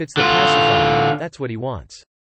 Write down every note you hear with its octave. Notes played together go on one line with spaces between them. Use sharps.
D3 F4